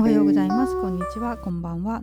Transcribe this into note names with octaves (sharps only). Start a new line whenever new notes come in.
D3
F#4
D5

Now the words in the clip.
おはようございます。こんにちは。こんばんは。